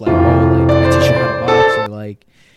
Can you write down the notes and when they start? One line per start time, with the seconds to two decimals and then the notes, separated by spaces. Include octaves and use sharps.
0.06 F2 C3 E3 F4
0.69 D5
0.85 C5
1.01 D5
1.16 C5
1.48 A4